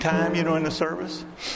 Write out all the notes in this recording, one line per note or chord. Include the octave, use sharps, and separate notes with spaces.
F3 F#3 D#4 A4 D#5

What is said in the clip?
time, you know, in the service,